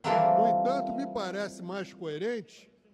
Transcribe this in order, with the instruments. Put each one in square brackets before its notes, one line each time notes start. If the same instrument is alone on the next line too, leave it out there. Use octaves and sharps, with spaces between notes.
[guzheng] E3 F3 G3 A3 A#3 C4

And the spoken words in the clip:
No entanto, me parece mais coerente